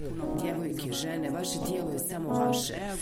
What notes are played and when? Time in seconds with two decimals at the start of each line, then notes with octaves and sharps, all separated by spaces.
0.21 A#2 F#3 C#4 D#4
0.90 B3 C#4
1.59 G#2 F3
2.27 A3 B3